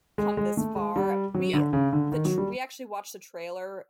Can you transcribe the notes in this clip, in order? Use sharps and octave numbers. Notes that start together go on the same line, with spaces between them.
G#3
G#3
A3
G#3
G3
F#3
D3
C#3
D3
D#3
F#3
G3